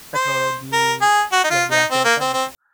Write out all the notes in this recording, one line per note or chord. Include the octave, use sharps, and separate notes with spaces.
C5
A#4
G#4
F#4
D#4
F4
D#4
C4
A#3
C4
C4